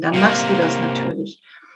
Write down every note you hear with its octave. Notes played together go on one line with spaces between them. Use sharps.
C3 A#3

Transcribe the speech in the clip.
dann machst du das natürlich.